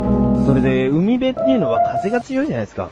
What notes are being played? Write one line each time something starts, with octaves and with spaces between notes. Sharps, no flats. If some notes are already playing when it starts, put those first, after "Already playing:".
Already playing: C2 B2 G#3
E5
F5